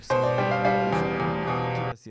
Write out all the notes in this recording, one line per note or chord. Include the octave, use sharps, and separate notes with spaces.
B2 C5
D5
G3 G5
F5
G3 F5
E2
E2
B2